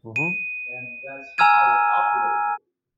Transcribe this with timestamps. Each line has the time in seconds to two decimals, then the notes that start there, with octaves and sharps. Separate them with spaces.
0.16 D#7
1.38 G#5 A#5 E6 F6 G#6 D#7